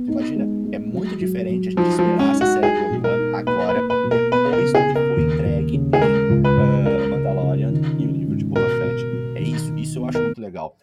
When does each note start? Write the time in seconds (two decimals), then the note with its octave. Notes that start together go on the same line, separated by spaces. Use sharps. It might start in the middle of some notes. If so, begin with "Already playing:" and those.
Already playing: B3
0.08 D#4
0.36 G#3
0.65 G#3
0.93 F#3
1.21 F#3
1.49 F#3
1.77 F3 D#4
1.99 F3
2.05 G#3
2.19 C#4
2.33 D#4
2.41 F#4
2.62 F#4 G#4
2.90 B2
3.04 A#4
3.18 D#4
3.47 A#3 B4
3.69 B4
3.76 A#3
3.90 B4
4.04 B2
4.11 A#4
4.32 B3 B4
4.53 A#4
4.60 C#3
4.75 G#4
4.88 C#3
4.95 A#4
5.17 D#2
5.46 D#2
5.73 C#3
5.93 G#4
6.01 G#3 A#4
6.29 C#2
6.44 B4
6.57 C#2
6.86 C#3 A#4
7.15 C#3
7.42 C#3
7.71 D#3
7.99 C#4
8.27 G#2
8.56 B2 A#4
8.84 B2
9.13 B2
9.40 D#3
9.69 D#3
9.97 B3
10.15 A#4